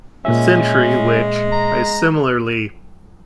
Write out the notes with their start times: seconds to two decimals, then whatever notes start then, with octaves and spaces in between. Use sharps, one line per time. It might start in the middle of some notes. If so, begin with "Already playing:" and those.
0.25 A#2 G#3 C#4 E5
1.52 A#5